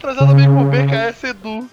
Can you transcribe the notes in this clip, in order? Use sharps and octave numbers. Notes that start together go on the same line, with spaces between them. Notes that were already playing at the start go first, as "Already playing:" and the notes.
C#3